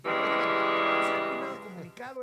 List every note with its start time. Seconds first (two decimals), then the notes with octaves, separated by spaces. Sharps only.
0.04 G2 C#3 E3 G3 G#3